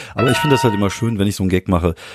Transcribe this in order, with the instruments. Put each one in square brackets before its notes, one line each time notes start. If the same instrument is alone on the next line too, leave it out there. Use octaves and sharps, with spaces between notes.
[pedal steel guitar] E5
F#5
A#5